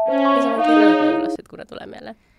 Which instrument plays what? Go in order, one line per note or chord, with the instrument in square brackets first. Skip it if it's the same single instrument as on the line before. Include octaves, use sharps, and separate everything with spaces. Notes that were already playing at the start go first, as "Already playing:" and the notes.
Already playing: [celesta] E5 A5
[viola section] C#4 [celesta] C5
[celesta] C#6
E5
[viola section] D#4 [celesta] F5
[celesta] G#4
C#5
E4